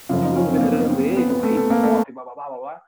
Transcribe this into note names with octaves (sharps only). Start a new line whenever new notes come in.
F#2 C#3 F3 F4
D#4
C#4
C4
A#3
B3
C4
B3
B3
A3
A3
A#3
A3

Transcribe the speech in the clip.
Todo mundo venerando ele, o rei do pop, blá blá blá blá.